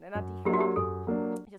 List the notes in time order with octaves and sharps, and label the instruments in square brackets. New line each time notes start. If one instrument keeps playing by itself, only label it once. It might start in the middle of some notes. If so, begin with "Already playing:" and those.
[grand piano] F#2
[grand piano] F#3 A#3 D4 [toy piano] G4
[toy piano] F#4
G4
[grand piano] F#2 [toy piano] A4
[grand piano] F#3 A#3 D4